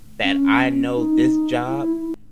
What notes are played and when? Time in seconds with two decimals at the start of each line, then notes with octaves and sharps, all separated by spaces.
0.24 C#4
0.96 D#4
1.68 E4